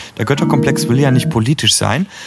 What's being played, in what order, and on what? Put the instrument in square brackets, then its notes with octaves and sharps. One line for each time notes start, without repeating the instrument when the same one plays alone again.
[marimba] C#5 F6 F#6
D3 D#3 G#3 A#3 D4 E4
E3 A#4
D#3 E3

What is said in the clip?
Der Götterkomplex will ja nicht politisch sein.